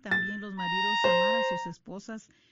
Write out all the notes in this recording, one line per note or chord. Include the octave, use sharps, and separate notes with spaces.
A6
A#5
C5